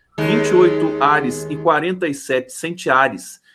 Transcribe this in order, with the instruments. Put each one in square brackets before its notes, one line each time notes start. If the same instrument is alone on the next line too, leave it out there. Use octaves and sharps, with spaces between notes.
[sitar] D#2 G#3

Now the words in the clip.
28 ares e 47 centiares,